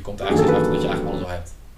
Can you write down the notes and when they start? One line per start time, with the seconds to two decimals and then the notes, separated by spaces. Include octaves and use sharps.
0.22 G4
0.29 A1 G2 D#3 F#3 A#3 G#4
0.38 A4
0.48 B4